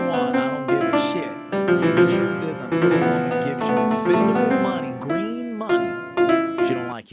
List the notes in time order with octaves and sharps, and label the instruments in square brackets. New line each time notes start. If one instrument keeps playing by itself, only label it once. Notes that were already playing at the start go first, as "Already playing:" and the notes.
Already playing: [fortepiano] C4 D4
B3
C4
F4
E4
D4
G3
F3
E3
F3
G3
E3
F3
E3
B3
B3
A3
B3
A3
A3
F3
A3
G3
B3
C4
E4
F4
F4
E4
F4